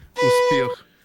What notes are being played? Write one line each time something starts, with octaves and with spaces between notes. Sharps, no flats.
B4